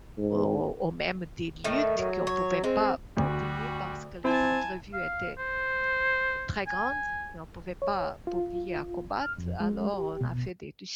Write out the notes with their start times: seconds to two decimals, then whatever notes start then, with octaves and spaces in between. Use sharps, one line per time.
0.18 G#2
1.64 A2 D#3 A3
1.97 F#3
2.27 C#5
2.64 G#3 C4
3.17 D2 G3 F#4
4.25 C4 E4 G#5 A5
4.93 F5
5.38 C5
6.67 G#5
7.82 C#5
8.27 F4
9.21 F6
9.38 F2
9.60 G#3
9.94 G4
10.21 B2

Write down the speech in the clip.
au, même des luttes qu'on ne pouvait pas publier parce que les entrevues étaient très grandes, mais on ne pouvait pas publier à combattre, alors on a fait des